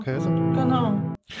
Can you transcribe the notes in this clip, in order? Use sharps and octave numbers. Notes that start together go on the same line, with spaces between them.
A2 C3 E3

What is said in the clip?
Käse. Genau.